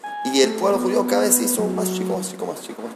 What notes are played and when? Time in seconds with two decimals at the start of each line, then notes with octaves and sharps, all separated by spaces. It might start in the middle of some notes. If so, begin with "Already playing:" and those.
0.04 G#5
0.44 A3
0.73 B3
1.59 F#3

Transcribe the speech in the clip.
Y el pueblo judío cada vez se hizo más chico, más chico, más chico, más